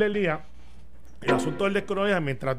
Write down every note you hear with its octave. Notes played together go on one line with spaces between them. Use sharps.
A3 C4 F4 F#4 A#4 B4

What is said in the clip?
del día, el asunto del descolonial, mientras